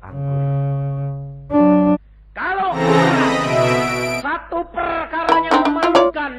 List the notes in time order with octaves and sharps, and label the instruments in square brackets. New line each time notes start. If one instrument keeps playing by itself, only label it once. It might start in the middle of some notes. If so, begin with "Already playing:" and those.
[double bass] C#3
F#3 D4
[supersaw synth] C#3 E3 C4 A4 A#5 A#6
D#5 B5 D#6
B2 E5 D7
D7
[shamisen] E3 B5
C4 D4 D#4
D4
E4 F4
F4 C#5 D5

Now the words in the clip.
anggur. Kalau kurang satu perkara yang memalukan,